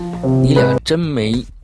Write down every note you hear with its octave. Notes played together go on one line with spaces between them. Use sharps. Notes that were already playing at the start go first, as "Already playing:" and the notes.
Already playing: F3
C3
G#3 B4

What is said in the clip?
你俩真没